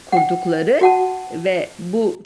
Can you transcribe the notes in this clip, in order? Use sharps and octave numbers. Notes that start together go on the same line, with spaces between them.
F#5 G5
F#4 F#5 A5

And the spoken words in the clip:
kurdukları ve bu